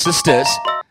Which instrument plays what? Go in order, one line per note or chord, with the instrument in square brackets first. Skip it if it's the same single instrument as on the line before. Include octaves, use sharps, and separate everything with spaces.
[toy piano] G#5 C#6 [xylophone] D6
[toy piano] D#5 F5 A5 [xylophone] A#5
[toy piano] E5 D6 [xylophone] A#5
[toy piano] F#4 D#5 E5 [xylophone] C6 E6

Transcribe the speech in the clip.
sisters,